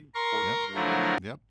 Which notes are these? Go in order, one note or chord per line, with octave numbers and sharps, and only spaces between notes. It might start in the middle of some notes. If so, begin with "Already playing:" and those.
A#4 A#5 C6 C#6
D3 F3 F#3 A3 E4 A#4